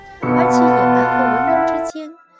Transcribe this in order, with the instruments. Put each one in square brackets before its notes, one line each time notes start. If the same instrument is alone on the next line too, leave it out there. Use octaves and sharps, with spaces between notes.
[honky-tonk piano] B2 E6 C#7 [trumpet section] F4 A4 F#5 [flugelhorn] B4
[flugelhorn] E4 [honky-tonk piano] E5